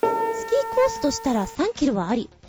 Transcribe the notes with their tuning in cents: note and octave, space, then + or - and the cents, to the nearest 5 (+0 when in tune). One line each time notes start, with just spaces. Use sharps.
A4 +45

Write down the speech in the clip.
スキーコースとしたら3キロはあり、